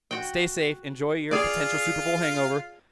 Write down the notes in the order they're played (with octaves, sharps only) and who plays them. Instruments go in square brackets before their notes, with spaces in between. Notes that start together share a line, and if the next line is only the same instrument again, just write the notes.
[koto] F#4 G5
[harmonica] F4 F5 [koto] G#4 D5